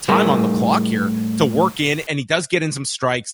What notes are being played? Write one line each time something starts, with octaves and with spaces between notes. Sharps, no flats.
A2 G3 G#4 A#4 E5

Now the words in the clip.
time on the clock here to work in and he does get in some strikes,